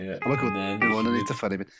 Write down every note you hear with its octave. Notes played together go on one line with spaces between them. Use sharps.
G#4
G4
C6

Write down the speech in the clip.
Ja. Aber gut, nein, wir wollen ja nicht davon nehmen.